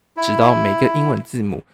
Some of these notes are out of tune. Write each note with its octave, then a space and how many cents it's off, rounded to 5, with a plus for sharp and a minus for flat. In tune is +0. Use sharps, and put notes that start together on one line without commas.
E4 +5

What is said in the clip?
指到每个英文字母。